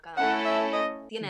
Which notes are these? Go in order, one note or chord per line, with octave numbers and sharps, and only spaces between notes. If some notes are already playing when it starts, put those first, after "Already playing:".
A3 C#4 E4 A4 F#5
E5
D#5